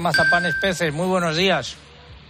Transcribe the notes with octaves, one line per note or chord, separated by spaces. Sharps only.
G6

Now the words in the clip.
Mazapanes Peces. Muy buenos días.